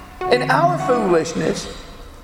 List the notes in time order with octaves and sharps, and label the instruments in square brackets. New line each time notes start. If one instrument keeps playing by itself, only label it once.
[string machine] D3 E3 C4 [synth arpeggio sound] F#4
[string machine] G3 D4 E4 [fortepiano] E5 F#5 C#6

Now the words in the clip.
and our foolishness